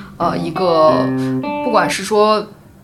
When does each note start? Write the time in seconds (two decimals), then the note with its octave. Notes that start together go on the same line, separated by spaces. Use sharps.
0.22 F2
0.56 F#4
0.88 C3
1.43 D4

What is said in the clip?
呃一个，不管是说